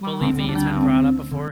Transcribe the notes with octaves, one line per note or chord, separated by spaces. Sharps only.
D2 D3 C4
D4
C4
D3